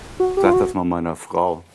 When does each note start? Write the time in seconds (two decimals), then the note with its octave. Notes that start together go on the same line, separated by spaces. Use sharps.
0.20 F#4
0.37 G4
0.44 F4
0.53 F#4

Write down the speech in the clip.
Sag das mal meiner Frau.